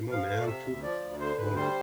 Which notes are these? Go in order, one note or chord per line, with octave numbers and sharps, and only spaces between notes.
F3 F5
A3
D5
C3 E5
D2
F3 D5
D2
D3 C5
D2 B4
G3 C5